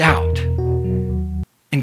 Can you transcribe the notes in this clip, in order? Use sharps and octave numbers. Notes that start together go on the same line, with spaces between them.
E2 A#4
B2
B2 F#4
F#3
D#2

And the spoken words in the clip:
out and